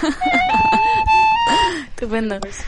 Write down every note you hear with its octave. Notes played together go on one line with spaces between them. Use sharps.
F#5
F5
F#5
A5
A5
A#5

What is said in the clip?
Estupendo.